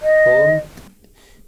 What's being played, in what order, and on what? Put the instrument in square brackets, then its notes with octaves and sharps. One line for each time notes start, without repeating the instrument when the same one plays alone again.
[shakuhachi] D#5